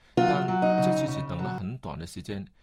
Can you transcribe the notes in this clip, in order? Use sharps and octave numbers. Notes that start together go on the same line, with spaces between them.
F#3 F4
F#3
D#4
C#3
C#3
F#3